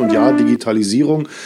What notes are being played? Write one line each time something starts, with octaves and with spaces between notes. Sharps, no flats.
E5
E4
D4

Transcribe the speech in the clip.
Und ja, Digitalisierung